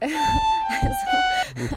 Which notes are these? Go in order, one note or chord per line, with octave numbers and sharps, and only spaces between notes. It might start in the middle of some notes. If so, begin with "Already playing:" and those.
A5
G5
F#5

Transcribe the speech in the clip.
Also